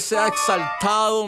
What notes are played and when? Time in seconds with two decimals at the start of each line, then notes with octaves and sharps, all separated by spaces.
0.13 D4 D5
0.32 D5 C#6 D#6
0.58 D#5 F5 A5 D6
0.77 B5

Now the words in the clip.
sea exaltado,